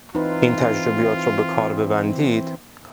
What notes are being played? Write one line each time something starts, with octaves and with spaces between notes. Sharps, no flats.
E3 C4 D#4 F4 B4